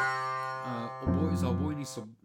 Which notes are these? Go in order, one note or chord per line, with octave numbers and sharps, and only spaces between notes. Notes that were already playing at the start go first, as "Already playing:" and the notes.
Already playing: C3
F#2 F3 C4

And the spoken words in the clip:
uh, oboj, za obojni so,